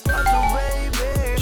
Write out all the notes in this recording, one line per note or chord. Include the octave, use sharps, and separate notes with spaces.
G6
F6
G5
A5
G#5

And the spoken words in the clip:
cuatro, baby.